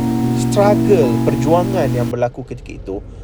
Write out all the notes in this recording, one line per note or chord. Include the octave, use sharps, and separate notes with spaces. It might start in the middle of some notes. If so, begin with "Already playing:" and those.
Already playing: B2 A#3 C#4 E4 F#5 A#5
B2
A#3 C#4 E4
B2 G#5 B5